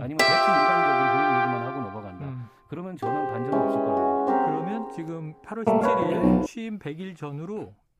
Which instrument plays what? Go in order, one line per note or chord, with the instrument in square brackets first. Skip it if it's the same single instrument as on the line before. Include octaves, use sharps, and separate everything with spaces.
[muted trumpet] F4 [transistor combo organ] G4 [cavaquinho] E5
[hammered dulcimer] G4 C5
E3 G#3 C#4
F#4
C4 G4 A#4 C5
[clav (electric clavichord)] G3 A3 A#3
B4 C#5 F5
F3
[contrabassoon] B1